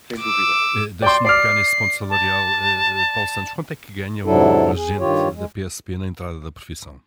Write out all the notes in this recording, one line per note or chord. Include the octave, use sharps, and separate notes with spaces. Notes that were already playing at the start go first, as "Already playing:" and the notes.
D6 E6
D5 G5 C6
D5 D6 F6 C7
A5
G#2 C3 F#3 D4 E4 A4
G#4
G2 D#3 F4 G4 C#5
G#3